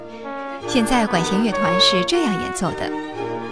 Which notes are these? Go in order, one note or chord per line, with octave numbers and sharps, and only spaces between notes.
C#4
D4
B3
C#5
F#4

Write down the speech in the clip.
现在管弦乐团是这样演奏的：